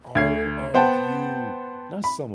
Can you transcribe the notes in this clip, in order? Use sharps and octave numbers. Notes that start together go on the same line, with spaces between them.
D2 G#6 C7
B3 C5 F#5 G5 A5
B5